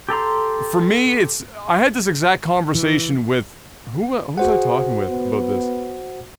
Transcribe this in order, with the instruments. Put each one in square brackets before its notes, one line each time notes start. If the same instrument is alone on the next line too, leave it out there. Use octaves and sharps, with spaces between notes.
[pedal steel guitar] G4 A4 A#5 C6
[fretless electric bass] E3
[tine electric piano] F#4 C5 F#5 [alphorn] G#4
[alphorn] B3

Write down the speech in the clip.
for me, it's I had this exact conversation with who who was I talking with about this?